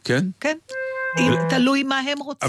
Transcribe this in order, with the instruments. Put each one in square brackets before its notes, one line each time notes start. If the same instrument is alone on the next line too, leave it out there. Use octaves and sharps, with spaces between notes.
[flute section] C5
[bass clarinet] E3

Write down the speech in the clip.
כן? כן. תלוי מה הם רוצים.